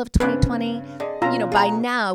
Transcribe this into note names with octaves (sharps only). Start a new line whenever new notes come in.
G2 C#3 C4 G#4 B4 C5 D5
D3 G#4 D5 D#5
B2 C#4 F4 A#5
F4 G#4 A#5